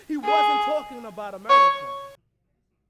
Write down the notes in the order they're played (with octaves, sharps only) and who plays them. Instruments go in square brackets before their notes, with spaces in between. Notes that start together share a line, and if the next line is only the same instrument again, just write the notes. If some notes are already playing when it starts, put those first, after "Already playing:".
[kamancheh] G#4
C#5